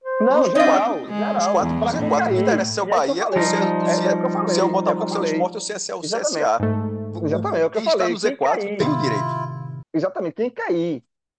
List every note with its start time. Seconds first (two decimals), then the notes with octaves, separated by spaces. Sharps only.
0.04 C5
0.55 C4 D4 D#4 D#5
1.09 G#3
1.61 E2
1.97 A2
2.34 A2
3.36 F3 G3 D#4
6.60 G#2 A3
8.80 A2 C3 D#3 E4 F4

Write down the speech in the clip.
Não, Nos geral, quatro, geral. Nos quatro do Pra quem Z4. Não interessa se é o é Bahia ou se é, ou É, se é é, o que eu falei. se é o é o Botafogo, se é o. Sport ou se é, se é o Exatamente. CSA. Exatamente, é o que eu Quem está no Quem Z4 cair. tem o direito. Exatamente, tem que cair.